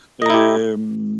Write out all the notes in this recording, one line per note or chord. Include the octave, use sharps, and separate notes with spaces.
E4 G4 D#5 A#5